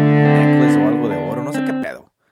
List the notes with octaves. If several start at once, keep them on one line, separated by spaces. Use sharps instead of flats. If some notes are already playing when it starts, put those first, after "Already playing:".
Already playing: D3 A3 F4
C4
B3
D4
C4